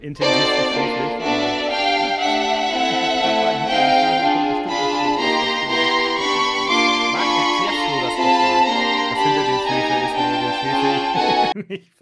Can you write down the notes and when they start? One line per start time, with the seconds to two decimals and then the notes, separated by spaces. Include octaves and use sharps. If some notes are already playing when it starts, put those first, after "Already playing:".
0.21 C4 D#4 F#4 A4 C5 D5
0.72 A#3 D4 F4 A4
1.21 B3 D4 F#4 A4 D5 E5
1.71 D4 G4 F5 G5
2.20 A3 D4 G4 E5 F#5
2.71 C4 E4 A4
3.19 A3 C4 E4 A4
3.69 C4 D#4 G#4 F5 G5
4.19 D4 F4 G#4
4.69 D4 F4 G#4 A5 B5
5.18 A#3 D#4 G4 A#5 C6
5.68 B3 E4 G4 A#5 C6
6.17 B3 D4 G4 B5 C#6
6.67 A#3 D4 F4 C6 D6
7.17 D4 F4 G#4 B5 C#6
7.66 D4 F4 A4 A#5 C6
8.16 C4 F4 G#4 A5 B5
8.66 A#3 D4 G4 A#5 C6
9.16 D4 G4 A5 B5
9.66 A#3 D#4 G4 G#5 A#5
10.15 B3 D4 F4 G5 A5
10.65 C#4 F4 G#4
11.15 B3 D#4 F#4 A4 F#5 G#5